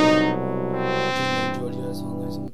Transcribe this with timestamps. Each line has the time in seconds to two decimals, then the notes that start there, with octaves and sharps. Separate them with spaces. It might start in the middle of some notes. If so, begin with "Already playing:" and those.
Already playing: C2 B2 F#3 D#4
0.71 C4
1.12 G2 E3 G3